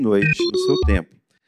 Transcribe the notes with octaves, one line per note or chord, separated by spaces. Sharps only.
D#3
F4
F#4
D2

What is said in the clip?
noite no seu templo.